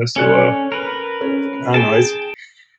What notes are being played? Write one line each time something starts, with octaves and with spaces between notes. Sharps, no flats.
C#4 A4 D5 G#5 F#6
A#4 B4
C#4
G#4 G5 A5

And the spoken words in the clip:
is. So, uh, I don't know. It's